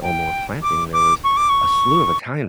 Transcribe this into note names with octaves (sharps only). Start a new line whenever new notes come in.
G5
D6
D6
C#6
D6
C#6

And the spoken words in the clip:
Olmo were planting, there was a slew of Italian